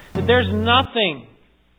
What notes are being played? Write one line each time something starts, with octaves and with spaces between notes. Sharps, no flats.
F#2